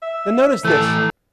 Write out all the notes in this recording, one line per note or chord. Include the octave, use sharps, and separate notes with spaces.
E5
E3 A3 A4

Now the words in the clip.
Then notice this.